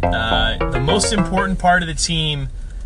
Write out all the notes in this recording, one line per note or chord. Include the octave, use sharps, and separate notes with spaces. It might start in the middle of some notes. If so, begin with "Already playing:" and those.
F2 C5 E5
F2
E3 A#4 C#5
F4 G#4
F2 G4 A#4
A#4 C#5
E3 C5 E5
A#4 C#5